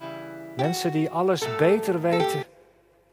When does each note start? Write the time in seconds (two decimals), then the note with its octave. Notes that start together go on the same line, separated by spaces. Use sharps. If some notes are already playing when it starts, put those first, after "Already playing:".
Already playing: C#3 E3 G3 E4
0.59 G4
0.63 F#4
1.42 A2 F#3 A3 A4
2.12 A4
2.20 G4